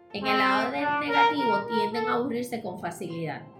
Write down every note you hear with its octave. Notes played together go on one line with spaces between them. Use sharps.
C4
D4
A#4
A#4
A#4
A4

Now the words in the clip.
En el lado negativo tienden a aburrirse con facilidad.